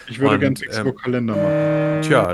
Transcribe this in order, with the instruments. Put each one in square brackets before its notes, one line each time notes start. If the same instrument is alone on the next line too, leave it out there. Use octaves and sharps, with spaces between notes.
[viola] D#3 [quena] D5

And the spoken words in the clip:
Ich würde gerne ähm, Facebook Kalender machen. Tja,